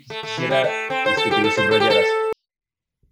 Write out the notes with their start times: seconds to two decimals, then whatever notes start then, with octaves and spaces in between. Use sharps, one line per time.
0.10 A3
0.23 A3
0.37 E3
0.51 G3
0.64 A3
0.90 C4
1.06 C5
1.17 A4
1.31 G4
1.44 A4
1.57 C5
1.71 A4
1.80 G4
1.90 A4